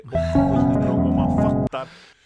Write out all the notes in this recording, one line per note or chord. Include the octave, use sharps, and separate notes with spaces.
E2 E5
F#1 C#4
B2 B3
F#3 G#3
E2
F#1
B2 G#3